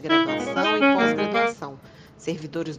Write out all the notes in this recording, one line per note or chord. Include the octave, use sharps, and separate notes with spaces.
E4
A#2 G#3 D#4
B3
C#4
C#4
D#4
C#4
G#2 D#3 G#3 A#3
G#3
A#3